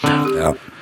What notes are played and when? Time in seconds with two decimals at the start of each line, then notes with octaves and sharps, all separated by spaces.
0.04 D3 C4
0.25 G4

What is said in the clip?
Ja.